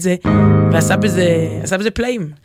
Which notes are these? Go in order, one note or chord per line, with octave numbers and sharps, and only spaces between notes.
D#2 G#2 D#5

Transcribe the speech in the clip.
זה. ועשה בזה, עשה בזה פלאים.